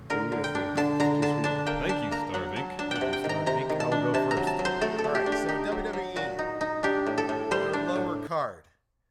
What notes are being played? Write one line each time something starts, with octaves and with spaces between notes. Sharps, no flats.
D3 A#4
D3
G5
D4
D3 A5
D3 A#5
D3 A5
D4 A5
A#3 G5
D4 A5
A#3 A#5
F#3 F#5
F#3 A5
D4 A5
F#5 G5
C3
G5
D#3
A#5
C3 A#5
D#3
A5
D4
C3 A5
A#5
F#3
A5
F#3
C5
A3 A4
A4
A3
G4
D4
G4
D#4 G4
F#3
F#3
A#2 F#4
D#4
D#4
D4 G4
A2
A4
A2
G3 C5
D4
A2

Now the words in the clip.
What do you guys think? Too sweet? Thank you, Starve Inc. Thank you, Starve Inc. I will go first. All right, so WWE, their lower card,